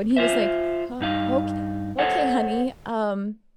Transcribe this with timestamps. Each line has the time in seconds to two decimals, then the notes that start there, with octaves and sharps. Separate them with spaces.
0.16 F4 C5 E5
1.00 G2 D#4 F5
1.99 A4 C5 C#5 F#5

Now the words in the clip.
And he was like, okay, okay, honey. Um,